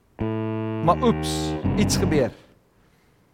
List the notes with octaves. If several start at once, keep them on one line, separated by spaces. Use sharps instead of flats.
A2
D#2
F#1 G2 C3